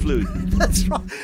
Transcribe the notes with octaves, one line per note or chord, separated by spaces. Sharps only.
F#3
G3
F#3
G3
F#3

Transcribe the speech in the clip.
flute. That's right.